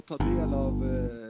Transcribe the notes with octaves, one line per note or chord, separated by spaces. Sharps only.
G1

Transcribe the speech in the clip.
ta del av eh,